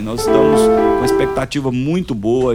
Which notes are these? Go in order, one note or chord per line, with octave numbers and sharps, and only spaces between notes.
A4
A3 E4 G4
F4 A4
E4 G4
E4 G4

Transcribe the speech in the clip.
Nós estamos com expectativa muito boa.